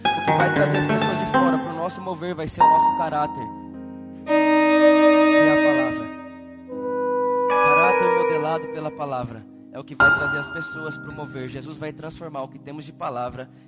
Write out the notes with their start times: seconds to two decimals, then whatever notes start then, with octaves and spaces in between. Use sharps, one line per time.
0.05 G#5
0.27 D#3
0.40 F#4
0.56 D3
0.74 A5
0.89 A3
1.01 A5
1.34 C4
2.60 A#5
4.28 D#4 D5
6.70 B4
7.50 D5 G#5
7.84 A#4
10.00 F6